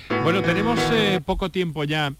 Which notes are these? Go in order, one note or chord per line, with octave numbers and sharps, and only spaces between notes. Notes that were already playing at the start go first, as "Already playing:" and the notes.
A2 B3 D#4 F#4 B4 F#5
E3
D#3 B3 D#4 F#4 B4 F#5